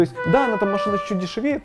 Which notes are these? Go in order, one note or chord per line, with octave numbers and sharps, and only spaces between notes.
B4
D5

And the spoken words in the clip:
есть, да, она там машина чуть дешевеет,